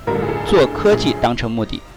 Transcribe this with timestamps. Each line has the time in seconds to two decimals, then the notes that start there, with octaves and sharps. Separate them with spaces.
0.07 A1 G2 D3 G3 A#4
0.15 A4
0.22 G#4
0.29 A4
0.49 A4
0.91 A#1 A#2 F#3 G#4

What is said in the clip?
做科技当成目的，